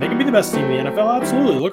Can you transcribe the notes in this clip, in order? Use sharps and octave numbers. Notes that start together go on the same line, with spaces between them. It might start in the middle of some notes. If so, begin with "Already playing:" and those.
Already playing: E3 G3 B3 D#4 F#4
F#3 A3 C4
D#3 G3 C4 E4 G4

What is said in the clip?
They can be the best team in the NFL. Absolutely. Look